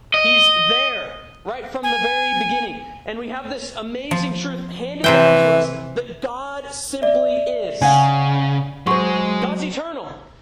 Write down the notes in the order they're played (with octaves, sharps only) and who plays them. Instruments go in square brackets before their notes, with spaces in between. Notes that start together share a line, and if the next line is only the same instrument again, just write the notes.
[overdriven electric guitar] D#5
[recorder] G#5
[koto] F3
[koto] C3 C5 G5 [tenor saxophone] E3
[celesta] D5 E5
[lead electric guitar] C#3 [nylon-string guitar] F5 F#5 G#5
[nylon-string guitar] F#3 C5 [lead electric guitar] G#3 G#4 [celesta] C6 C#6